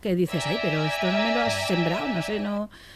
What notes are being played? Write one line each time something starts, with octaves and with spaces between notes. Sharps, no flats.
D5 E5 G5 G#5 A#5